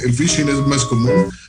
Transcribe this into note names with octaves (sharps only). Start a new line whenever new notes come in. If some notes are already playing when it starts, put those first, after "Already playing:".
C3 D#4
C#6
F#2 G3 B4